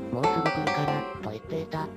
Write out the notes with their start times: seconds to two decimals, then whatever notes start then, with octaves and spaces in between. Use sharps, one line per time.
0.23 F#3 A4
0.46 F#3 G4
0.67 F#3 G4
0.88 C4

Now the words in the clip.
もうすぐ来るから、と言っていた。